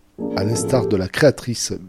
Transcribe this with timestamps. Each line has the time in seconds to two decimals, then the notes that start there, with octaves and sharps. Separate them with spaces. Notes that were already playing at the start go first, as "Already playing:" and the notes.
0.18 F3 A#3 D4 G#4
0.51 A2 F3 A3 A4
0.60 G#4
0.67 A4
0.75 G4